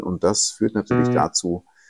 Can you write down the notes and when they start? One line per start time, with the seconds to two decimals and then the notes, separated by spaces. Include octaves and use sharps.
0.91 B2